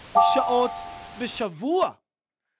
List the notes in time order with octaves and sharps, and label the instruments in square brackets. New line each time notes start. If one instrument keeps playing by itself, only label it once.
[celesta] F5 G5 A5 D6